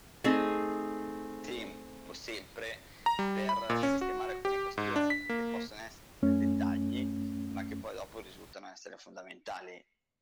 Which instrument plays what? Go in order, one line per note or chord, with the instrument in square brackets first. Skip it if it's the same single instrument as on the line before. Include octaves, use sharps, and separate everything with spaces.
[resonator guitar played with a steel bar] A3 C4 D#4 G#4
[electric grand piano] A#5
G3
B5
A#2
C#4
F#4
G4
G#2
D4
B6
A#3
[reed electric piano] F#2 A3 C#4